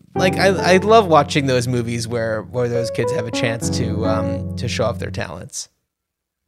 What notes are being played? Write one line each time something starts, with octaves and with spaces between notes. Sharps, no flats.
F#2 C#3 E3 G4
A4
C#5
B4
C#4
F#2 C#3 E3
C#4